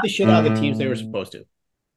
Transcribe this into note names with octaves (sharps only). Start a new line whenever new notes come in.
A2